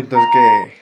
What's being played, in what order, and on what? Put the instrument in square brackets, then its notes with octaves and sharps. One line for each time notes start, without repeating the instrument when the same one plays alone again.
[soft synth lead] A#5